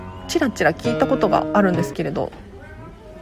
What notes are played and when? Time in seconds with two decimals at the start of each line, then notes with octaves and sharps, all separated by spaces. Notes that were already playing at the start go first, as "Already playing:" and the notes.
Already playing: F#2
0.85 D#3
1.74 C#3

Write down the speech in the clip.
チラチラ聞いたことがあるんですけれど